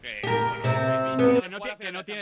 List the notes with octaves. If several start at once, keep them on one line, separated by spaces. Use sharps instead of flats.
G4 A#4
C3 C4
B3